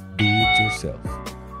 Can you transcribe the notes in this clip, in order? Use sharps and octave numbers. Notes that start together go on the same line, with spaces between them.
F#5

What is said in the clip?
Do It Yourself.